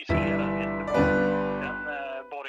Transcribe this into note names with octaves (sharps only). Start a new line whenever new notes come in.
G1 G2 E3 G3 E5
D5
G1 G2 G3 B3 B4